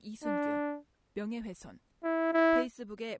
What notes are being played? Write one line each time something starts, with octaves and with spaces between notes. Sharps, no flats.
D4
E4
E4